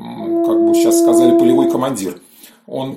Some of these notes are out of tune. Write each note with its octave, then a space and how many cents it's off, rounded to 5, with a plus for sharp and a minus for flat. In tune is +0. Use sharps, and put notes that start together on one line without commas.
E4 +40